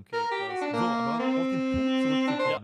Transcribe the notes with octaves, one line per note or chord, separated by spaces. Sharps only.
A#4
G4
F#4
D4
A#3
C4
D4
C5